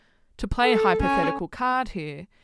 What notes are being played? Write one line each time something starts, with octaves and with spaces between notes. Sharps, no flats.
A4
C#4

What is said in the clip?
To play a hypothetical card here,